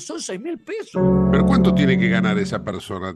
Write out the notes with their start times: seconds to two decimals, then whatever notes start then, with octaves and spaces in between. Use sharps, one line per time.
0.96 D2 C#3 F#3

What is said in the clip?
Son 6 mil pesos. Pero ¿cuánto tiene que ganar esa persona?